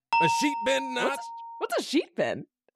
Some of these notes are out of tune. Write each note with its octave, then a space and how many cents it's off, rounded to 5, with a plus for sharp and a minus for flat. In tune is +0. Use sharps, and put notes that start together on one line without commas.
A#5 -15